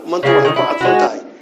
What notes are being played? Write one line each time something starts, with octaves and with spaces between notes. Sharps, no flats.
C#3 A#3 G#4
D#3
E4
G#3 F#4